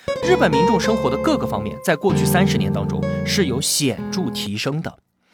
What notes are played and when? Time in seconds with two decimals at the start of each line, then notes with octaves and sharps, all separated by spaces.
0.08 C#5
0.16 C5
0.22 D2 C#3 F#3 A3 B4
0.53 A#4
0.84 C5
2.10 F2 D3 G3 A#3
3.03 C#5
3.97 E2 B2 G#3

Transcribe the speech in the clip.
日本民众生活的各个方面在过去三十年当中是有显著提升的。